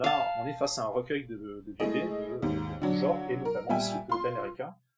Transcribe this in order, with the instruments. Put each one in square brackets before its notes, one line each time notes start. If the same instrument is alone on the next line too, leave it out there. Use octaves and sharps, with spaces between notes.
[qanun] F5 A5
[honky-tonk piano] G#3 A3 E4 G#4 D#5
D#2 G#2
D3 F#3 D4
A#4
A#2 G3 E5 G5 G#5
F4 C6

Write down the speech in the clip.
a, on est face à un recueil de, de BD de, de tout genre, et notamment aussi d'américains.